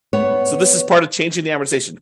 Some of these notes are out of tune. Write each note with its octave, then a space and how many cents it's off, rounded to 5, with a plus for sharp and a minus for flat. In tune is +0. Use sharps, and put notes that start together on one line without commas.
B3 +10 C#5 +0